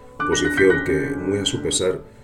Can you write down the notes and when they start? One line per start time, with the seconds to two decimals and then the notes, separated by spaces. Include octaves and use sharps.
0.19 D3 D6 F#6
0.32 F#6 A#6
0.36 D3
0.45 F#6 A#6
0.53 C#4 G6 B6
0.70 D3 F#6 A#6
0.87 C#4
1.04 D3
1.20 D3
1.37 D3
1.54 D3